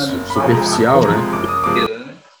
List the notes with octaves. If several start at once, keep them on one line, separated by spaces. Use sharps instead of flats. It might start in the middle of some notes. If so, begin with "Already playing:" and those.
F#1
B5
F2 C3 F3 G#3
A#5
F#1 A5
A#5
F2 C3 F3 G#3 A#5
C6
F#1 D6
D#6
C3 F3 G#3 D6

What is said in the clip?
isso, superficial, né? Né?